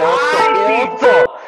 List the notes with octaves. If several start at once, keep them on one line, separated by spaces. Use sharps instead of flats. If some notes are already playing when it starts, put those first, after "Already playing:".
Already playing: A4 B4
A4
B4